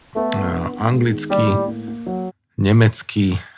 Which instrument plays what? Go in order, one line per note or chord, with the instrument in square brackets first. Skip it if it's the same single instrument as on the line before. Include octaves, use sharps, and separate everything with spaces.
[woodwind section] A3 [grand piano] B3
[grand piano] B3
D4
B3
G#3
D#3
[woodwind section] G3 [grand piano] A#3
[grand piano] A2
A#3
A#3
F#3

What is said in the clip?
anglicky, nemecky,